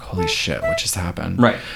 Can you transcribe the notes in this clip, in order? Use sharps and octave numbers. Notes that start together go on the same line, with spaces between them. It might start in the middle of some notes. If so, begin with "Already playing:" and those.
A4
E5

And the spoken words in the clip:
"Holy shit, what just happened?" Right.